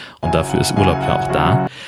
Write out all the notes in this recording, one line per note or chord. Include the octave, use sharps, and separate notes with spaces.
F#1 F#2 C#3 F#3 G#5
F#5
F#1 F#2 C#3 F#3 G#5
F#5
F#1 F#2 C#3 F#3 F#4